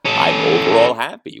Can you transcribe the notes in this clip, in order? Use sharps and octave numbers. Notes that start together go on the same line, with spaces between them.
C#4 A4